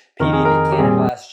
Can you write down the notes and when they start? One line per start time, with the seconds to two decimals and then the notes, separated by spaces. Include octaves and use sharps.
0.19 F2 D#3 A#3 D#4 A#4
0.33 G#4
0.45 A#4
0.72 G4
0.78 A#2 G3 C4 G#4